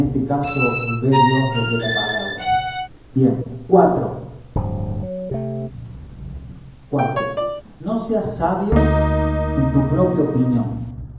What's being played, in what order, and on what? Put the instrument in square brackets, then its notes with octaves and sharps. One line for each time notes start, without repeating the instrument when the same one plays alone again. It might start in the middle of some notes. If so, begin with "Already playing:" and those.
[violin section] E6
A#5
F6
A6
F#5
[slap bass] D1 G2 F3
F#3
C3 A3
[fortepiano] G5
C#5
D5
[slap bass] D2 [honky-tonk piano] A#3 D#4